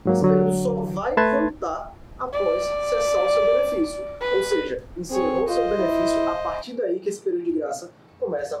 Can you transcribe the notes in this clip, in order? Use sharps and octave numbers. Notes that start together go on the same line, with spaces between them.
G#2 F#3 A#3
D3 F#3
A3 B4 A5 C6 G#6 A6
D5
B4
C4 G#4 C#5
F4 C5 D#5
E4